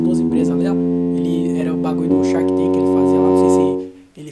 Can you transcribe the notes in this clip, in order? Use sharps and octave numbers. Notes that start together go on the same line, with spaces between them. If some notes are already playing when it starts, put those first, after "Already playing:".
Already playing: E2
E2
F2
F#2